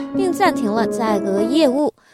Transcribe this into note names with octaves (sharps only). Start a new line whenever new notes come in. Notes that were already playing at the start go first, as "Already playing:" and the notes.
Already playing: C#4
C#4
C#4
G#3
E4
E4